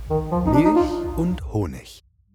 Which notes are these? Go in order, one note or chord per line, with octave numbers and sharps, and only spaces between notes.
D#3
F3
D#4
D4
D#4
F4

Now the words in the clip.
Milch und Honig.